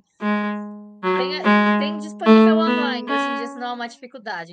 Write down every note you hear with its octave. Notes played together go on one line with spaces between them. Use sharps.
G#3
F#3
G#3
A3
B3
C#4